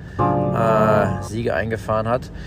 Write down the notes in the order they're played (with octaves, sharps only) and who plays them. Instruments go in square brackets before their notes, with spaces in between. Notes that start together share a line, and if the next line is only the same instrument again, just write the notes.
[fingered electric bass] A2 C#3 F#3 [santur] F3 G#4 D5 [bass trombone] D4
[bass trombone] A3